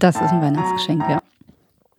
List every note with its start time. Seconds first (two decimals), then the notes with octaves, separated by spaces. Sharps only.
0.15 A2 A5
0.57 F#3 A#5
1.00 A2 A#5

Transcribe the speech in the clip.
Das ist ein Weihnachtsgeschenk, ja.